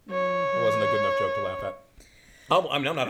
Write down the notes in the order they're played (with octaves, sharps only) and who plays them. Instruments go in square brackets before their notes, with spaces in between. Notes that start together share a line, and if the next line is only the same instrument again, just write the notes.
[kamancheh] C#5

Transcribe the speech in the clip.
Mm-hmm. It wasn't a good enough joke to laugh at. I'm, I mean, I'm not.